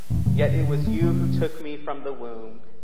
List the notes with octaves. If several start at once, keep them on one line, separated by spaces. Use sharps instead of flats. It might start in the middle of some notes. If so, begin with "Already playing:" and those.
A#1 E2
D#1 A2 C#3 F#3
G#1 F2 C3
D3
D1 A3
F1 C3 F#3 C4